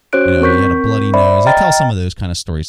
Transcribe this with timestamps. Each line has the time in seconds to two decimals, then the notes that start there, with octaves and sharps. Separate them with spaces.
0.13 C#4 F#4 C5 C#5 F#6 D7
0.41 C4 A#4 C#6 G6 B6
1.14 C5 D5 E5 B5
1.46 D#5 G5 A#5 F6 A6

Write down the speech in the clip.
you know he had a bloody nose. They tell some of those kind of stories.